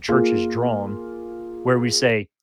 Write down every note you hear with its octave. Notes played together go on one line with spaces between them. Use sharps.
A#3 F4 G#4